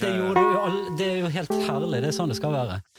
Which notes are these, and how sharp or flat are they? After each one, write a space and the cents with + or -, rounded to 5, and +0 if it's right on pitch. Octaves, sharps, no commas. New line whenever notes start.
F#4 -30 B5 -45
A3 -40 G4 +0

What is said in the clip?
det, gjorde du, jo all- det er jo helt herlig. Det er sånn det skal være.